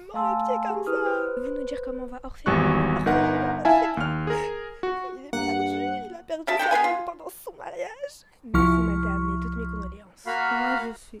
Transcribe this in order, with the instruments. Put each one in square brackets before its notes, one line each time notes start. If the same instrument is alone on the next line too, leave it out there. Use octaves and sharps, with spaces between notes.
[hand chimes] A3 F5 G#5 A5 C6 E6
G4 G#4
E4 B4 D#6 F6
B4 C5
[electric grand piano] G#1 E2 G3 C#6 F#6
G1 D#4 A#4 B4 F#5
E4 E5 F5 G#5 A5
D#2 F6
G#4 A#4
F#4
[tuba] G2 [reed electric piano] A#3 [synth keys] F#5
[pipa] C#3 E5 A5
G#3 D#4 A4 G5
B3 G#4 B4 G#5
F4
[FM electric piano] C2 F3 E4 C#6 F6
[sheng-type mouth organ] A#3 F#4 F5 B5